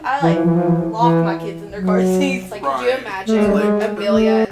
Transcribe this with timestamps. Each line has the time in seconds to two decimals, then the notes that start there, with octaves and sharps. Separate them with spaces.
0.22 E3
0.34 F3
0.45 E3
0.56 F3
0.68 E3
0.98 E3
1.75 F#3
3.28 A3
3.37 G#3
3.47 G3
3.57 G#3
4.04 A3